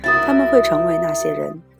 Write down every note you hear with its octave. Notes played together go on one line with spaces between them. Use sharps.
E4 F#4 A#4 D#6 A6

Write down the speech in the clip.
他们会成为那些人。